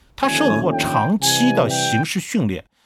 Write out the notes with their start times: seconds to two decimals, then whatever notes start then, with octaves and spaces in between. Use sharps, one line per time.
0.22 D#2 D3 F3 A3 C#4 G#5
0.71 G5
1.20 C3 E3 G3 G#5
1.70 G5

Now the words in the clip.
他受过长期的形式训练。